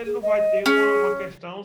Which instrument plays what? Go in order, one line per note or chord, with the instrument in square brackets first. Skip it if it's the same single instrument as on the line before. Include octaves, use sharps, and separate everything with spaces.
[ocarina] G#4
D#5
[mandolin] C#4 [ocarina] G#4